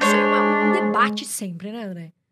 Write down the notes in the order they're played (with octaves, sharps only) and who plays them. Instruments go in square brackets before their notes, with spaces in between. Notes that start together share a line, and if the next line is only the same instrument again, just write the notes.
[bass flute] G#3 [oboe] D4 [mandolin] C5 C#5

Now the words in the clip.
Isso aí é uma- um debate sempre, né, André?